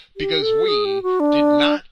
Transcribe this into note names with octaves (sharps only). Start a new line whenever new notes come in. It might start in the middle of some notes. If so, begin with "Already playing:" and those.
G4
A4
G#4
G4
F#4
D4